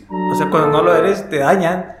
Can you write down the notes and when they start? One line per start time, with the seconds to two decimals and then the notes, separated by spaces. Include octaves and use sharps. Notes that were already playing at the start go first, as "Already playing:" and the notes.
0.10 F#3 D4 A4 A#5
0.51 A#1 A#3 F4 A4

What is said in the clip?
o sea, cuando no lo eres, te dañan.